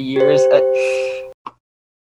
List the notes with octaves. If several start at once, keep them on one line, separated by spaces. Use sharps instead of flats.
G4 C5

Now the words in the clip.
years. Uh, are